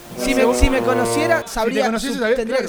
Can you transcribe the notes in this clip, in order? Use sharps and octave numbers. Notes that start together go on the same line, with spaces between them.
B2
A#2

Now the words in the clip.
La Si me, si me conociera, sabría, conociese, sabría- tendría claro.